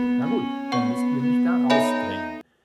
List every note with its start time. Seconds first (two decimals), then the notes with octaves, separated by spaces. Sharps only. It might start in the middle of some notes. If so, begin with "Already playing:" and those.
Already playing: B3
0.24 C#4
0.72 B3 C#5 F#5 C#6
1.21 B3
1.70 D#4 A4 C#5 E5 G#5 B5